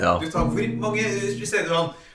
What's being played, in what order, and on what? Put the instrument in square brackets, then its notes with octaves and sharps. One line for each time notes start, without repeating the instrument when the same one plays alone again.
[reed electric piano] B2 D#3 A#3